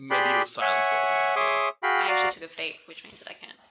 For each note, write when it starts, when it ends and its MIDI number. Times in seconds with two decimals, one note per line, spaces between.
0.11 0.42 67
0.11 0.42 68
0.11 0.42 74
0.11 0.42 83
0.11 0.42 84
0.11 0.42 90
0.62 1.35 73
0.62 1.35 76
0.62 1.35 78
0.62 1.35 80
1.36 1.69 68
1.36 1.69 73
1.36 1.69 76
1.36 1.69 84
1.36 1.69 86
1.36 1.69 87
1.83 2.07 66
1.83 2.07 68
1.83 2.07 77
1.83 2.07 79
1.83 2.07 83
2.08 2.29 66
2.08 2.29 74
2.08 2.29 77
2.08 2.29 82